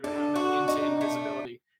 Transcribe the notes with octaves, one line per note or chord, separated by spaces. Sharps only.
D4 A4
F#4
D4 D#4
A3